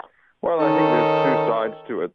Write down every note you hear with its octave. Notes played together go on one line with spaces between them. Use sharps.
D#3 C#4 D#4 A4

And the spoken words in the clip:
Well, I think there's two sides to it.